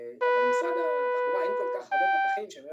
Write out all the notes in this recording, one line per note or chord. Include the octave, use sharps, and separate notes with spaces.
B4
B4
G5